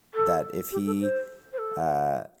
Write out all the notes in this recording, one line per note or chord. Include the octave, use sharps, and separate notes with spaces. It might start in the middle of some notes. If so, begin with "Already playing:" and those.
A4
G4
A4
C5
C5
A4